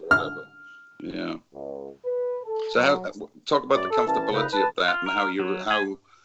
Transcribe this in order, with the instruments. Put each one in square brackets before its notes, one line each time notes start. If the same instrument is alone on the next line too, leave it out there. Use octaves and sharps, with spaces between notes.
[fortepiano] F6
[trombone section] C#2
B4
A4
F#3
[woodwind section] F#2 D5 D6
A4
C2 E3 C#4 A5
C2 A#2 C#3 D#4 B4
B4 A5
[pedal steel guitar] F4
A#4
F#3
G#5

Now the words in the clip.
or whatever. Yeah. So, how, talk about the comfortability of that and how you how